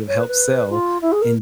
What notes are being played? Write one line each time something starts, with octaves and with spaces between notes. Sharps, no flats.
C#5
B4
B4
F4
E4
G#4
A#4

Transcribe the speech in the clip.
have helped sell in